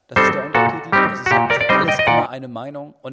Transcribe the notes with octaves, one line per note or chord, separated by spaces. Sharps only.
G3 C4 D#4 A4 C5
A#2 F#4 A4
G3 C4 D#4 G4
F#4
A#2 G4
A#4 D5
D5
G3 C4 D#4 C5 D#5
D#5 G5
D#5
A#2 D5 F#5